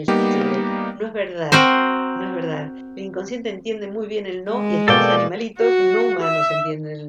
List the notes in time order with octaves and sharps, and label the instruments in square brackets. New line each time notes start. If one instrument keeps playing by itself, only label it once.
[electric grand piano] G3 A#3 B3 D#4 G4
[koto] C4 F#4 A#4 C5
[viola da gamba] G#3
[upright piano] B2 A#3 [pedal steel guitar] A4 G5 [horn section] D5
[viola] F#4
E5